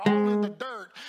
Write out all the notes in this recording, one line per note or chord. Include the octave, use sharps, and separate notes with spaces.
G#3